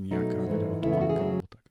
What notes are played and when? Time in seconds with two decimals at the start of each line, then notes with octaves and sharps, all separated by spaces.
0.11 B2 F#3 A3 D#4
0.47 G#2 E3 A3
0.82 E2 C#3 E3 A3 E4
0.92 B3
1.01 F#4
1.09 G#4
1.20 C#3 F#3